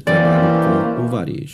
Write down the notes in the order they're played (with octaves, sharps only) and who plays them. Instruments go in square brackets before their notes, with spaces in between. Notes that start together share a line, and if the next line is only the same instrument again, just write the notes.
[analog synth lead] E3 [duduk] A#3 [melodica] C#4 G4 C5 [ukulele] D5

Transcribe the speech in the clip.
trabalho com o varejo.